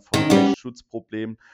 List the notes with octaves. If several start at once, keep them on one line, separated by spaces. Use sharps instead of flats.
D#3 C#4
G3 B3